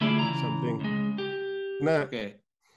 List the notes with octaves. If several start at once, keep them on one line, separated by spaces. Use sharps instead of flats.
D3 A3 E4 F4 G#4 D5
C#3 E3 A#5
C#2 G#3
G4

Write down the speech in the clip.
something. Nah, okay.